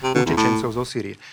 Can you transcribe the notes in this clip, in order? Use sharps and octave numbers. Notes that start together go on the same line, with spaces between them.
C3
B2
E2
A2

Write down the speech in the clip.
utečencov zo Sýrie.